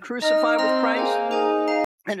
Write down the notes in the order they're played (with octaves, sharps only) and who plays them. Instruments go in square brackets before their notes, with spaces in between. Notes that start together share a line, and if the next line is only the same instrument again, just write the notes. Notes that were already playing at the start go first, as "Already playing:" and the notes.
[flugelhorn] D#4 [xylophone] D#5 A#5 F6
[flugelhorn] C4 [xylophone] D#5 A#5 F6
[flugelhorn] A#3 [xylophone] G#4 C5 G#5
[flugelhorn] D#4 [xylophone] G#4 C5 G#5
[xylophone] F5 A#5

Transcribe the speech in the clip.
crucified with Christ, and